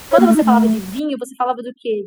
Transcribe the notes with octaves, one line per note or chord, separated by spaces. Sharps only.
C#5
A#3
A3
D#4
A3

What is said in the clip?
Quando você falava de vinho, você falava do quê?